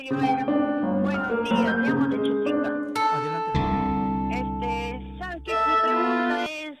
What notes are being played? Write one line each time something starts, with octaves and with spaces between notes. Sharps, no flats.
C#3
G5
D4
G1
F6
A#3
F#1
G6
C#3
G#3
D4
A4
C2 D3
A4 E5
B3 F4